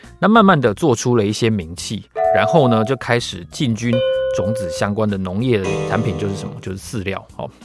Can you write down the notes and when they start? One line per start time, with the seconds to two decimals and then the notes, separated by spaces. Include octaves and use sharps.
2.16 A4 E5 F#5
3.93 C5
5.64 G2 D3 D#3 G3 G#3 D4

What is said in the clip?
那慢慢的做出了一些名气，然后呢就开始进军种子相关的农业的产品，就是什么？就是饲料哦。